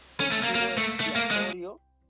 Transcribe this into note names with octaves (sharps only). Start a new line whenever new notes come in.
C#4
A3
A#3
A#3
A3
A3
A#3
G#3